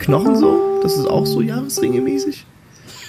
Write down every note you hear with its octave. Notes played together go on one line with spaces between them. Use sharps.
G4
A3 A4
G4
D3 A3
G4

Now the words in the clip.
Knochen so? Das ist auch so Jahresringe mäßig?